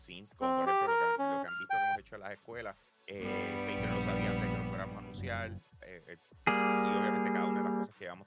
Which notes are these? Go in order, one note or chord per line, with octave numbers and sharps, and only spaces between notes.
C4
G4
A#4
C#4
F6
G5
G2 G3 B3
A#1
F#1
G3 A#3 G#4